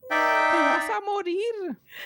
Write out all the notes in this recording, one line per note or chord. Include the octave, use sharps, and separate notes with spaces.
D#4 D5 E5 G5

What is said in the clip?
Te vas a morir.